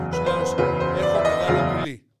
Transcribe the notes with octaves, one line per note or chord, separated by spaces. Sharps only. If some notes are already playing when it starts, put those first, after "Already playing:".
Already playing: F#1 E2 C#3 F#3
B4
C5
B4
F#1 E2 C#3 F#3 B4
C5
D5
E5
D#5
F#1 E2 C#3 F#3 F5